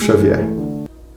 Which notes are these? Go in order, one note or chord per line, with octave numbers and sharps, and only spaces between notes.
G#3
E3
A3
D3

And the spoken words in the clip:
Xavier.